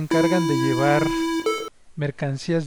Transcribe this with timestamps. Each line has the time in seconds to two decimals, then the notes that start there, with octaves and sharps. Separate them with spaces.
0.11 E4
1.46 A4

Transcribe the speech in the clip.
encargan de llevar mercancías